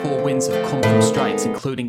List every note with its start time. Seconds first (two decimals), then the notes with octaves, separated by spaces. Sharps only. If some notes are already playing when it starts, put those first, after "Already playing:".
Already playing: F3 A3 C4
0.19 D3
0.51 F3 A3 C4
0.83 A2 D#3
1.14 G#3 B3 D#4